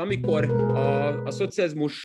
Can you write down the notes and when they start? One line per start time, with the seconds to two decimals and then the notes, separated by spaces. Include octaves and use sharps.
0.09 B2
0.24 G#3 B4
0.39 B2 B4
0.49 A#4
0.54 G#3
0.59 G#4
0.69 B2 B4
0.84 G#3 B4